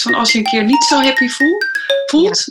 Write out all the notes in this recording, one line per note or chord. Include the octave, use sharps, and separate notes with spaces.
A#6
C7
G5
A#5
A5
F#7
A#6
A#6
G6
G#6
C#5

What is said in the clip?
van als je een keer niet zo happy voel, voelt,